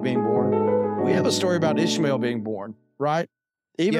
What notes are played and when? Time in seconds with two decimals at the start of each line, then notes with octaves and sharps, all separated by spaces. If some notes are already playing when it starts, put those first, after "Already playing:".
Already playing: A2 G#3 D4
0.15 G#4
0.28 G#4
0.36 G#2 G#3 B3 F#4
0.52 A4
0.68 B4
0.83 G#4
0.98 G#2 F#3 B3 D4 F#4
1.62 B2 A3 D4